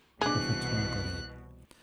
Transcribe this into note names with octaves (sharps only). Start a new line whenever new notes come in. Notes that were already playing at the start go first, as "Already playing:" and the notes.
C2 B2 E3 D4 G#4 F#6